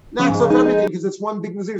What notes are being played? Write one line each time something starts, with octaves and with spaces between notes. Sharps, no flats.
C#3 F3
G#2
G#3
C#3
G#3 D#4
G#3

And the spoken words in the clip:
knocks off everything because it's one big Nazir.